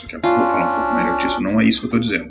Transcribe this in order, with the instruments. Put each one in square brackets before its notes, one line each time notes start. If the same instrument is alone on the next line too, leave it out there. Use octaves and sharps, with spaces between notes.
[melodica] C#4 D4 [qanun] F4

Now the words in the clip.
Daqui a pouco eu vou falar um pouco melhor disso. Não é isso que eu estou dizendo.